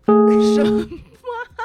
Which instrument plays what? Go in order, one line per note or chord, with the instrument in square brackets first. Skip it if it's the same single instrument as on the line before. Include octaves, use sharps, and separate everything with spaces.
[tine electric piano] A3 G#4